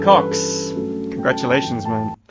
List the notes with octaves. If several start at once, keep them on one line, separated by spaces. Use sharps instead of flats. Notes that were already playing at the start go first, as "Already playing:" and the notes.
Already playing: G2 E3 G3 C#4 A4
B4
A4
G2 F#3 A3 C#4
G5
A5
G5
A5
F#2 E3 A3 C#4 G5
A5